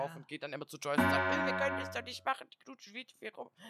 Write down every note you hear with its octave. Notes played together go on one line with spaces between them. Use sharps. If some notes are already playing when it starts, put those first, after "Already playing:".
F#2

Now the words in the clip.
auf und geht dann immer zu Joyce und sagt, äh, wir können das doch nicht machen, die knutschen zu viel rum.